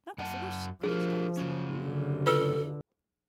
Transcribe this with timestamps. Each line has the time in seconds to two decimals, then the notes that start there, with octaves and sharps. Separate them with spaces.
0.18 F#2 F#5 A5
0.83 F3 D4 G4 G#4 A#4
1.37 C#3 F#3 C#4
1.85 D3
2.26 F4 A4 B4 E6